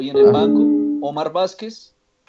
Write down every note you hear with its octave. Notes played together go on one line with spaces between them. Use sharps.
G#4
A3
D4